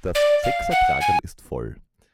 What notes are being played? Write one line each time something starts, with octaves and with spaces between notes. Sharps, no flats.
D5
F5
F#5
G#5